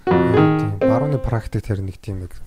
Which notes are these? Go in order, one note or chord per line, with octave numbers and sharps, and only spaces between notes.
F2 F#4
D#3 G#4
C4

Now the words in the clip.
Яг хөө тийм барууны практик тэр нэг тийм нэг